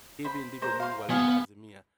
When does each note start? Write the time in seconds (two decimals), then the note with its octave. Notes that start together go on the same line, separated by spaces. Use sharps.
0.25 C5 B5
0.62 A#4 C5
0.80 F5 C6
1.10 B3 F5 G#5